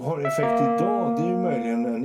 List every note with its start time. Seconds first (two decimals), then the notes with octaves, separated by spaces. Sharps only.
0.25 E5
0.43 A#3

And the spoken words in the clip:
har effekt idag det är möjligen en